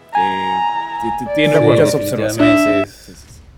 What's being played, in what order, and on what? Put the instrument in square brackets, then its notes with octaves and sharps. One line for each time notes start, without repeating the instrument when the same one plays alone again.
[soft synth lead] G#5 [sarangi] A#5
[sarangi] D5
[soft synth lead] D4 [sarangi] E5